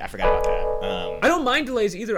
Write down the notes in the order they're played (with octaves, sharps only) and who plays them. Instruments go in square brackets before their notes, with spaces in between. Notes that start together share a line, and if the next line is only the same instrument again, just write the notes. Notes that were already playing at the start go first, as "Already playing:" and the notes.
[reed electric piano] A4 B4 D5 D#5 G#5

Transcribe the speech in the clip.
I forgot about that. Um, I don't mind delays either.